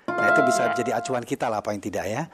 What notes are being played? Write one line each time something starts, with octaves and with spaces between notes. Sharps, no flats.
F4
F5
E5
F5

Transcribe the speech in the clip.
Nah itu bisa ya. jadi acuan kita lah apa yang tidak ya.